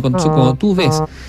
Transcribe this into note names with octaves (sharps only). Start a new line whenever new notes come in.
F#3
D#3
F#3
D#3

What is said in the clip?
Y cuando tú ves